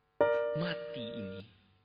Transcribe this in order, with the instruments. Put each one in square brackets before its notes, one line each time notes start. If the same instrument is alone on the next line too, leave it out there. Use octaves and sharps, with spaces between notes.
[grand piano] A#4 D5